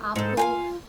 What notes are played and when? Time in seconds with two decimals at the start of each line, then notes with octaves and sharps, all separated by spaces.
0.16 G#2 D#4 A4
0.37 F4 F5 G5 G#5